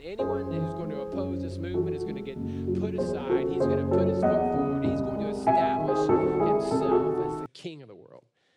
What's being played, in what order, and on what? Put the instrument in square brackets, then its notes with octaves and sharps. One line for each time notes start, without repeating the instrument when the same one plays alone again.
[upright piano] F#2 G#4 C5
E3
G#3
F#2
F#2
E3 F#4 A4
G#3
F#1
F#3
E2 G#4 C5
C#3 F#4 A4
F#1 G#4 C5
F#3 A4 C#5
E2 D#5 F#5
C#3
C2
G#3
C3 E5 G#5
D#3
G#4 C5
C2 F#4 A4
G#3 E4 G#4
C3 A4
G#4
F#4 A4
D#3